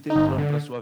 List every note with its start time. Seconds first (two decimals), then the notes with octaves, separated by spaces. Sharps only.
0.10 D#4
0.15 G1
0.38 D3